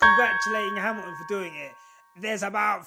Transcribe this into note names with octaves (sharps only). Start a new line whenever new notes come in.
A#5 C#6 G6 G#6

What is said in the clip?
congratulating Hamilton for doing it, there's about